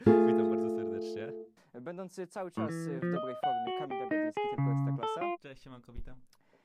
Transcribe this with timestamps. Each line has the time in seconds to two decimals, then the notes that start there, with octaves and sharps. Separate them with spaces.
0.06 A3 F4 G#4
2.57 A2
2.69 E3
3.02 F3
3.16 D#5
3.44 F#5
3.67 F#4
3.91 G4
4.11 D#4
4.37 G#4
4.58 C#3
5.03 A4
5.21 F4